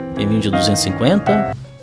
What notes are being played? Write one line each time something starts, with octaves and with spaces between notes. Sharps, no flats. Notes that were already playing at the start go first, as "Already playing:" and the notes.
Already playing: E3 C4
E3
D#3 D#5 F5
C#4
C3 E5 F#5